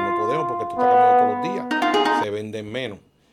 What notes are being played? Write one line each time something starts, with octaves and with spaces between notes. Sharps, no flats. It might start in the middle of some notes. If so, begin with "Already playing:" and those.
Already playing: F4
B3
D#4
F4
G#4
D#4